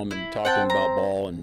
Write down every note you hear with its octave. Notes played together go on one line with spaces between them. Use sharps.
E4
C4 F#5 G5 A5
A#5